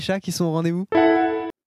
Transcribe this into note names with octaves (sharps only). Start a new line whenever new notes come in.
E4 A4 F#5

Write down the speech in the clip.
chats qui sont au rendez-vous